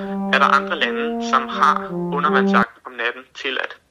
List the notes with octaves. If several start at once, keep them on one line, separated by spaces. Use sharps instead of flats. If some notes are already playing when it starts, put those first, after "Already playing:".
Already playing: G3
A#3
G3
F3
G3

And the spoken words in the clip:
er der andre lande, som har undervandsjagt om natten tilladt.